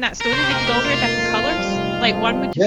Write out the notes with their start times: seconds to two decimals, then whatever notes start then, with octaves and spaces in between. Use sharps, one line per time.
0.21 A#4
0.32 C3 C5
0.43 G4
0.50 F1 A#4
0.68 A#3 G4
0.85 F1 F4
1.03 A#3
1.21 F2
1.40 F2
1.57 G3
1.74 F1
1.93 G3
2.11 F2
2.28 G3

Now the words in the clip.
that story, they could all wear different colours. Like one would just